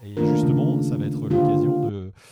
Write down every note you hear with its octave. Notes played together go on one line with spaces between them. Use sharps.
D#3 A3 A#3 D4 F4 A#4
C#3
D3 G#3 A#3 F4 G4